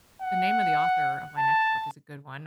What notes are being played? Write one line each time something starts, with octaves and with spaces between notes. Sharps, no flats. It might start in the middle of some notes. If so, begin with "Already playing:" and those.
F#5
A5